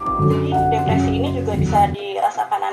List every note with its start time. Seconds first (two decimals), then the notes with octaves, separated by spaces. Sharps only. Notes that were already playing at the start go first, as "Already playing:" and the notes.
Already playing: D6
0.18 F#2 D3 F#3
0.52 F#5
0.86 F#2 C#3 F#3
1.53 E2 D3 F#3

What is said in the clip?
Jadi depresi ini juga bisa dirasakan